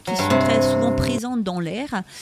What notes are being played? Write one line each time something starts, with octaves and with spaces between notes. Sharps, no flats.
F#3
G2
C3